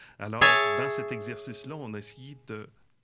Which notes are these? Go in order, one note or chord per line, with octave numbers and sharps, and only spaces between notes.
G#4 C#5 E5 A5